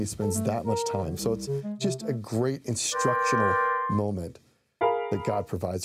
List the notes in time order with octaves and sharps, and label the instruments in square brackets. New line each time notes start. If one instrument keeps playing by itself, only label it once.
[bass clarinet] A4
A3
A#4
D3
C2
C#3
G#3
C3
A3
[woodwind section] A#4 B4 D5 G5 C6
[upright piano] G#4 A#4 F5 B5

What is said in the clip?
He spends that much time. So it's just a great instructional moment that God provides